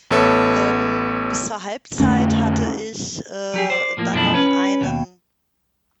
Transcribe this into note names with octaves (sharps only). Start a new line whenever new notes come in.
A1 B3 A4 C#5 E5
F2 D3 A3 C#4
F#3 G4 G#4
C5 D5
A2 F3 A#3
F#2 B2 F3 A3 D4 E4
C#4 B4
D#2 B2